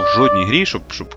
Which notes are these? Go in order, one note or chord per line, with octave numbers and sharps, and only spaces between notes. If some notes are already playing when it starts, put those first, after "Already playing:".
Already playing: D5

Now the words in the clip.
в жодній грі, щоб, щоб